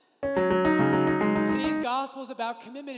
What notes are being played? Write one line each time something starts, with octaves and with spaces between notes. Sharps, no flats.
C#4
F#3
F#3
D#4
C#3
F#3
D#4
G#3
D#4
D#4
D#4